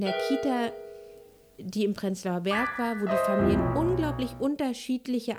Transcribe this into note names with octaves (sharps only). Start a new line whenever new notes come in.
G#4 A#4 B4 E5 G5
D6 F#6 G#6 A6 B6
C5 D#5 E5
D1 F2 E4
B1